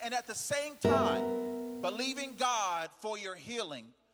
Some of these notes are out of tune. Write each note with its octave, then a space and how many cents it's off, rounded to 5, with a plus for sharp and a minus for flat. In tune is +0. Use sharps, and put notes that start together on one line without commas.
B3 +15 A#4 +0 E5 +0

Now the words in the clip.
And at the same time, believing God for your healing,